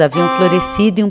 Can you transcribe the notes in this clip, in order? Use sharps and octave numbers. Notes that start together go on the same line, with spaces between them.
C4 D6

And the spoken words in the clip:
haviam florescido e um